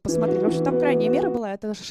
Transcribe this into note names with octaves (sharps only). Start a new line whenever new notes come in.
E3
F#4
E3
B3
E3
F#4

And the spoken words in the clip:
посмотреть. В общем, там крайняя мера была, это